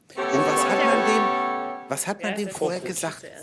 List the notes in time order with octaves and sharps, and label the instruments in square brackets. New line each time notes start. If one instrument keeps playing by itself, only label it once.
[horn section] A3 B3 C#4 G4 A4 C#5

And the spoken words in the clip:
Und was hat man dem, was hat man Ja, dem das vorher gut gesagt?